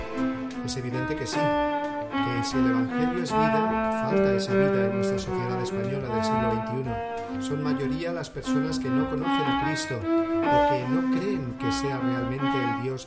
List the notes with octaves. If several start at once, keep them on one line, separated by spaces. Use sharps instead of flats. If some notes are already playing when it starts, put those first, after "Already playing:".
C4
B3
D#4
D4
C#4
C4
B3
A3
A3
G3
G3
G3
F#3
G3
A3
A#3
C4
C4
C4
C#4
D#4
E4
D4
C4
C#4
C4
C#4